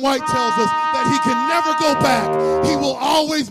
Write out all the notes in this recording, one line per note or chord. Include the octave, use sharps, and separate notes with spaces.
D#4
D#2